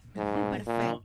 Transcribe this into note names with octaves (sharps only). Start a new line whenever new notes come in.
G#2
A#2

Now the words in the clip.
El Paulette. Perfecto.